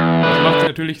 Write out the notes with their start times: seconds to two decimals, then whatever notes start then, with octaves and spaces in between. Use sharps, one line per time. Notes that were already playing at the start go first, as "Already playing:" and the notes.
Already playing: E2
0.23 D3 B4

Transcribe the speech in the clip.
Was macht sie natürlich?